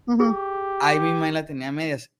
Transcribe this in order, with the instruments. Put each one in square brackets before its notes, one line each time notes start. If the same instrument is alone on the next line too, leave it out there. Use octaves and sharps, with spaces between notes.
[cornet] G4 [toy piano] G#4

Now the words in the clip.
I Me Mine la tenía a medias.